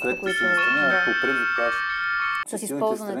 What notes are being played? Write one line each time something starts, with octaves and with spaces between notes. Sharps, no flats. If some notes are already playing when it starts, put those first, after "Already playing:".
Already playing: E7
F6 A6 C#7 G7
C#6 F6 A6 E7 G7
E6 G6 C#7
G6 C#7 G7
D6 G6 A#6 C#7
F6 A6 C#7 G7
C#6 E6 A6 C#7 G7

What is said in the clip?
конкретните които... Страни, да. по принцип правиш с използването.